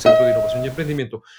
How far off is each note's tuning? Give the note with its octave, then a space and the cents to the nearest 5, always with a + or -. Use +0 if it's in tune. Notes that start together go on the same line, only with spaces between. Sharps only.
D#5 +40